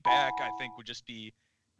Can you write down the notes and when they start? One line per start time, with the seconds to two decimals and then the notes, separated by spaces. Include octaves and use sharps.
0.05 E4 F#5 G#5 A5 B5